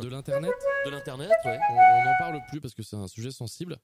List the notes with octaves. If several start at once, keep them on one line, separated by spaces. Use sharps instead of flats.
C#5
B4
C#5
E5
F#5
G#5
F#5